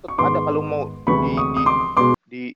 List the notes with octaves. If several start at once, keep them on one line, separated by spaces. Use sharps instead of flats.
C#6
G#2 D#3 G#3 B3 C6 D6
D2 C3 E3 G#3 B3 B5 C#6
C#6 D#6
D#6
C6 D6
B2 G#3 B3 C6 D6